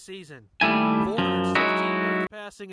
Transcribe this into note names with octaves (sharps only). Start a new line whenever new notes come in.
D#2 G3 A3 E4 G#5
F#2 F3
F#3 G#3 D#4 E4 F#4